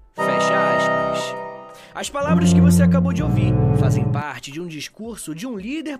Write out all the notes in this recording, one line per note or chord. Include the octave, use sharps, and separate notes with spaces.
C3 E3 G3 D#5 A#5
F#2 F3
B1 G#2 D3